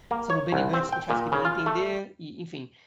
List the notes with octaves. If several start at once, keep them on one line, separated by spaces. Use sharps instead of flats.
A#3
C#5
C2
C4
G5
A#2
C#3
F4
A3